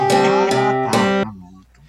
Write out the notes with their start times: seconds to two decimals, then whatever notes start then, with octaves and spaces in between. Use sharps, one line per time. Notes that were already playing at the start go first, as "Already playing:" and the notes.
Already playing: G4
0.10 G3 C4
0.51 C3
0.93 G3 C4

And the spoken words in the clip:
Ah, tá, tá bom.